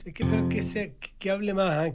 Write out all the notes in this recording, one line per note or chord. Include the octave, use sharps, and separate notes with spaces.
F2 C3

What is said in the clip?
Hay que esperar que, sea, que, que hable más, ¿eh?